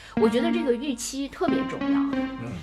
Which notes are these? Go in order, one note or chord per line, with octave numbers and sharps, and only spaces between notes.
A#3
C4
C#4
C4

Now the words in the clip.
我觉得这个预期特别重要。嗯。